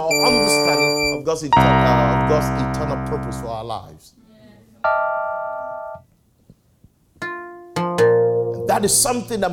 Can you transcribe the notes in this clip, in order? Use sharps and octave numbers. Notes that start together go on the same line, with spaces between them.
D3 D7
C2 A#5
D#5 E5 G5 A5 D6 F6
F4
F3
A#2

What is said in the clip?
or understanding of God's, uh, of God's eternal purpose for our lives. And that is something that